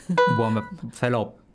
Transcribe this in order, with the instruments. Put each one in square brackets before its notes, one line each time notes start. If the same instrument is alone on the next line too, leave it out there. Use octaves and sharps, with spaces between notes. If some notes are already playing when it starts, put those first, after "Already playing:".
[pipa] B4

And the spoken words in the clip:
บวมแบบสลบ